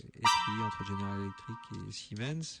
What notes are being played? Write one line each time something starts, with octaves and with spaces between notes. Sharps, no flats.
A#5 B5 D6 E6 G6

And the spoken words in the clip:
est trié entre General Electric et Siemens.